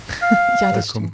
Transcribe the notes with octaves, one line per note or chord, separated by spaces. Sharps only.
F5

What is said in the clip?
ja da das kommt stimmt.